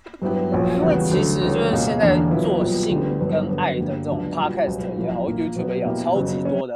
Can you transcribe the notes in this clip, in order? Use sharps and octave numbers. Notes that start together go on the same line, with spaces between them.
G2 F#3 B3 E4 G4
A#1 A#2 F#3 C#4
E2 C#3 G3 B3 F#4
D2 D3 F#3
D2 C#3 E3 G3 C#4
C#2 B2 A#3
E1 E2 D3 A#3 D4
A#2 F#3 B3 E4
B1 A#2 G3 B3
D2 D3 G3 B3
G1 G2 F#3 B3
F#2 D3 F#3 B3 F#4
G1 G2 D3 G3 A#3
C#2 C#3 F#3 B3 D4
A#2 G3 B3 F#4
C#2 B2 F#3 B3
A#1 A#2 F#3 A#3 E4
A#1 A#2 A#3
B2 F#3 B3 F#4
B2 A#3 E4 G4
F#1 F#2 C#3 F#3
F#3 C#4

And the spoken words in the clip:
嗯，因为其实就是现在做性跟爱的这种 podcast 也好，或 YouTube 也好，超级多的。